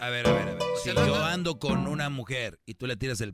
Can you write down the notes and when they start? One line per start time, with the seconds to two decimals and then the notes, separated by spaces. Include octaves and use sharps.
0.25 D2 C#3 F3 A3 B4 D5
0.60 B4 D5
0.96 F#2 D3 G#3 B4 D5
1.69 C#2 C#3 F#3 A3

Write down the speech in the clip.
a ver, a ver, a ver. O si sea, no es yo ando con una mujer y tú le tiras el